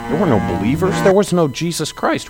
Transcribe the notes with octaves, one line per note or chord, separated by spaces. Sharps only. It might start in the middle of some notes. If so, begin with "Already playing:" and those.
Already playing: A#2
A#3
F#3
F#2
D4
E3
G2
A#2 D4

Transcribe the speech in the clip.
There were no believers. There was no Jesus Christ.